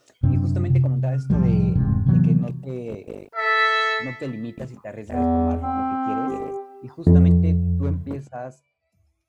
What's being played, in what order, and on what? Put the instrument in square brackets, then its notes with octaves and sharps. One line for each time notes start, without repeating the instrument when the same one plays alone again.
[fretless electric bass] F#2 C3 C4 D4
C3
C2 A2 F3 G3
E1 G#2 C3
C3 E3 F#3 B3
[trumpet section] A4 E5
[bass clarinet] E2
C4
G4
[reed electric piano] F2